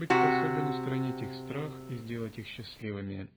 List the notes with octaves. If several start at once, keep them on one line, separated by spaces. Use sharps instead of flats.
C3 F#4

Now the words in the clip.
быть способен устранить их страх и сделать их счастливыми.